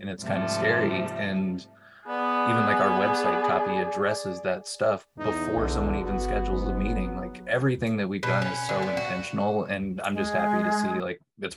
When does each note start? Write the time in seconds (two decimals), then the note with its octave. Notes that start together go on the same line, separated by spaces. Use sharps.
0.20 G#2 C3 F3 G3 A3
2.08 B3 G#4 D5
5.18 E2 D#4
5.56 B1 D3
6.00 G1 B3 F#4
6.47 G#2
6.83 F#3
8.23 B2
8.42 C#4
8.69 D3
8.82 B3
8.97 F#4
10.12 G#3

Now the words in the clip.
and it's kind of scary and even like our website copy addresses that stuff before someone even schedules a meeting like everything that we've done is so intentional and i'm just happy to see like it's